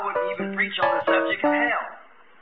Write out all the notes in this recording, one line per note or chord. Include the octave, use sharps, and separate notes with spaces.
B4 D5
G3
C#5 D5 G#5 A5 B5
E4 A#4 C#5 D#5 D#6
D4 F#5 A#5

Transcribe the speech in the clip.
wouldn't even preach on the subject of hell.